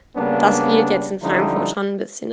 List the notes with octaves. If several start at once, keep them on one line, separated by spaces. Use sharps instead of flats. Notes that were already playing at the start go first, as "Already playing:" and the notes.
C#3 G3 A#3 B3 D4
D3 F3 G3 C#4 D#4 E4